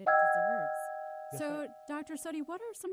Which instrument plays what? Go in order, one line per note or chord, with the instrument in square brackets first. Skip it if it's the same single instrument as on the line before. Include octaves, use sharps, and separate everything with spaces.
[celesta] D#5 F#5 G5 E6 F6 G#6